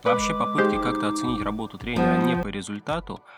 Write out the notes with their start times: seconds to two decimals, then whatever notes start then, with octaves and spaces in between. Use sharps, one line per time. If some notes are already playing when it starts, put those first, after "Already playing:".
0.06 G#3 B4 D6
0.58 G#3 D#4 G4 C5
1.96 F3 B3 C5